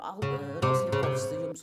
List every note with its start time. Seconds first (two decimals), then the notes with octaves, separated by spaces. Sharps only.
0.22 C#3
0.62 C3
0.92 C#3
1.03 C3